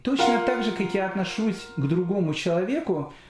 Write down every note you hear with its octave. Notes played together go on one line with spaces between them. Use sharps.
F4 A#4 F5 F#5